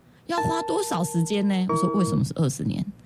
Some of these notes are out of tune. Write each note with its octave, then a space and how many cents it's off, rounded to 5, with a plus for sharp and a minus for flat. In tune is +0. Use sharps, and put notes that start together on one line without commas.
A#4 +0 A5 +0
E4 -20 A#4 +0 C#6 +40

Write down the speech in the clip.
要花多少时间呢？我说为什么是二十年？